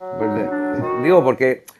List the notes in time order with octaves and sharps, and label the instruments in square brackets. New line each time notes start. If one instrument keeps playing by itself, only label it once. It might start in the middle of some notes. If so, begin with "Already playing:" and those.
Already playing: [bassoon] F#3
[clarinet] D#4
D4
[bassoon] D#3 [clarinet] F#4
[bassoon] F#3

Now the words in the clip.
Pues de- eh, digo, porque,